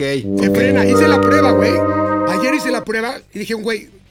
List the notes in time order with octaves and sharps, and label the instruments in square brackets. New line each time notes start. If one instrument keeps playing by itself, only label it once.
[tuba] G2
[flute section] A#4 D#6
D#4 C5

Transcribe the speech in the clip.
Se ok. frena. Hice la prueba, güey. Ayer hice la prueba y dije, güey,